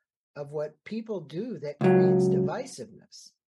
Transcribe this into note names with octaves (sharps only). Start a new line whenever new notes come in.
C#2 F#3